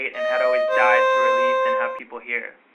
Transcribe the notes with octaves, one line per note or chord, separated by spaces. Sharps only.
D#5
C5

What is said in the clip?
and had always died to release and have people hear.